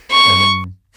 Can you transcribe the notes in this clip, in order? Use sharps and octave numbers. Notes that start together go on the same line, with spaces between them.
C#6